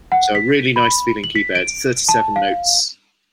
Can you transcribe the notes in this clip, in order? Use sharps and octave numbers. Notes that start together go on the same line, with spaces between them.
F#5
B6
B5
F#7
B6
D7
A5
F5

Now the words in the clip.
So a really nice feeling keyboard, 37 notes.